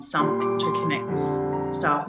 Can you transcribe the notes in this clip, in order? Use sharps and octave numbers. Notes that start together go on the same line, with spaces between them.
A#2 G3 C6
D6
C6
F2 D3 G3
A#5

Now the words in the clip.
something to connect this staff